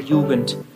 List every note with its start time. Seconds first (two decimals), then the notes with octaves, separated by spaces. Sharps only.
0.11 D3 G3 C#5
0.23 A4
0.33 B4